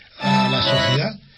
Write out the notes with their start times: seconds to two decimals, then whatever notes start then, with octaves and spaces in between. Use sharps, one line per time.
0.22 G3 A5 E6
0.63 C3 E4 C#5 D#5 F#6 B6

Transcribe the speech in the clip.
a la sociedad